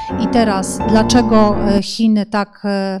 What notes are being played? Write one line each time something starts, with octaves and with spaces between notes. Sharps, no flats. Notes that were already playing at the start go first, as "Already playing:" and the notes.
Already playing: A5
G1 F#2 F#3 C4
A#1 A#2 A3 A5
A#1 A#2 A3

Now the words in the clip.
I teraz, dlaczego Chiny tak